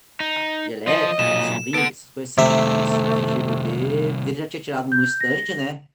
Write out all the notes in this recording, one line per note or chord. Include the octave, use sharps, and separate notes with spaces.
D#4
F3 D#5
B1 A#2 E7
B3 A4 F#5 D7
C2 C3 D#3 A3 E5
G6
A#6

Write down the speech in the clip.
de, elétrica, de spring, essas coisas assim, mas de GBB, ele já tinha tirado no stand, né?